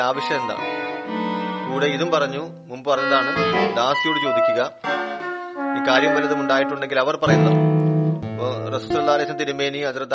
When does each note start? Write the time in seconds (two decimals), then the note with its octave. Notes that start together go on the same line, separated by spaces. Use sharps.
0.11 B3 D#5 A#5 C6
0.55 D3 D#4 F#4 B4 F5 A5
1.02 F#3 A3 D4 D#4 B4
1.63 E3 C4
2.96 C#4 C5
3.36 A#1 A3 G#4
3.52 F2 G3 A#3 E4 F#4
3.94 B5
4.25 E5
4.84 G#3 C#4 F4
5.20 F4
5.57 C#4
5.94 G#4 D5
7.27 D#3 E3 F#3 A3 E4 F4
8.23 A2
8.90 F4